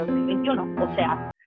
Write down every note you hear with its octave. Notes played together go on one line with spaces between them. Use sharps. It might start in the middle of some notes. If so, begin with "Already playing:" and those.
Already playing: F3
C4
C4
F3
E2
B2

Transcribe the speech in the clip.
2021. O sea,